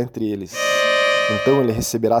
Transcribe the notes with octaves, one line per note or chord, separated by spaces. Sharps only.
C5 D5 D#5